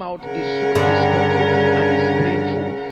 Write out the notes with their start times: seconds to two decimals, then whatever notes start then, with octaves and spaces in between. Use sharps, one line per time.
0.23 C#3 A#4 F#5
0.75 G2 D3